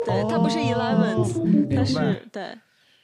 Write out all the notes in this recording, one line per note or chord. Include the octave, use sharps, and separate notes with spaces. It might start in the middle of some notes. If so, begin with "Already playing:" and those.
Already playing: A#4
A#2
F3 G#3
A#2
F3 G#3
A#2 F4
E4
F3 G#3
D4
G#2 C#4
C4
D#3 F#3